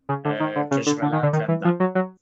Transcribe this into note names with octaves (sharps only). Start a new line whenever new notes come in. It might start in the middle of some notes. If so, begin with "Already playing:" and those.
C#3
D3
D#3
D3
C#3
D3
D3
D#3
D3
D#3
E3
F3
F#3
F#3